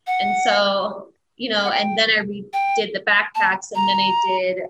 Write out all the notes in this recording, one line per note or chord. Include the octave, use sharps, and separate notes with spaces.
F#5
F#5
G5
G5
A5
A#5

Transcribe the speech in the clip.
and so you know, and then I re- did the backpacks and then I did